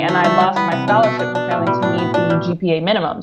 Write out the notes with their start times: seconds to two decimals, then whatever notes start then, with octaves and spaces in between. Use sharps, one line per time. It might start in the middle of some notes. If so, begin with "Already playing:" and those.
Already playing: D3 E3
0.08 F#3 A3
0.24 G3 A3
0.40 F#3 G3
0.56 E3 B3
0.72 C3 B3
0.88 B2 D4
1.03 A3
1.19 D4
1.35 D4
1.51 A3
1.57 A2
1.67 B2 G3
1.82 A2 D4
1.98 B3
2.14 D4
2.30 G3